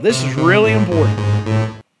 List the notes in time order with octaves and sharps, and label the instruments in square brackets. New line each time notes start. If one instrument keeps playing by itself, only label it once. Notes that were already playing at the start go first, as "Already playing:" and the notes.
[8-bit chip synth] C3
C3
A2
G#2
G#2
A2